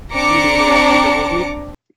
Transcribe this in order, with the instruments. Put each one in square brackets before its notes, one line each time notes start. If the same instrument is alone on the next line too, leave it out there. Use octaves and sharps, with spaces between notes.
[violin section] C4 D4 A#5 D6 C#7